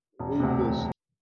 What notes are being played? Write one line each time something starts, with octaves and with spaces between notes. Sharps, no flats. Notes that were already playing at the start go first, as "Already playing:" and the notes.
E1
D2 C3
E1